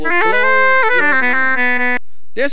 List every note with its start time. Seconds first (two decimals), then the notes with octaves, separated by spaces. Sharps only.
0.05 E4
0.11 F4
0.22 A4
0.33 B4
0.44 C5
0.83 A4
0.90 B4
1.00 D4
1.12 C4
1.22 B3
1.34 C4
1.57 B3
1.79 B3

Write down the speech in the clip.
will blow your mind. There's